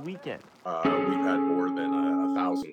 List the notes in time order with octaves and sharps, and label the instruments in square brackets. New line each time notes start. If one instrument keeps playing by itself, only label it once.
[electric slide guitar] C#4 G#4 A4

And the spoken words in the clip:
weekend. Uh, we've had more than a, a thousand